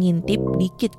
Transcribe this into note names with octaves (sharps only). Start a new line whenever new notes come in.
C2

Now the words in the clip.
ngintip dikit